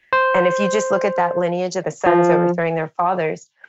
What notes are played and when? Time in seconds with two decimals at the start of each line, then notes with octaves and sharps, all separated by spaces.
0.13 C5
2.06 F3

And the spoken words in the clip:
And if you just look at that lineage of the sons overthrowing their fathers,